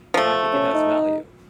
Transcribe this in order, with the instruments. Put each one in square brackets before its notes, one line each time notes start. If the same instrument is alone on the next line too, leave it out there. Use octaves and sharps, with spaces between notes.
[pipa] F3 A3
[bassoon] C#4
D#4